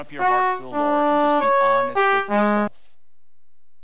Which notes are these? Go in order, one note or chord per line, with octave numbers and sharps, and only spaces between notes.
F#4
D4
C#5
G4
G#3